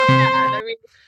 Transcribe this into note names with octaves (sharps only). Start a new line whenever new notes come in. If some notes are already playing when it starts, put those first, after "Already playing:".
Already playing: C5
C3